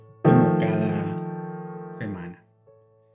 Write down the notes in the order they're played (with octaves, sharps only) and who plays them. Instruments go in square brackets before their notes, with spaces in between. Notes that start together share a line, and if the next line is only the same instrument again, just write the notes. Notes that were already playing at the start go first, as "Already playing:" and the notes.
[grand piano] D#3 F3 A3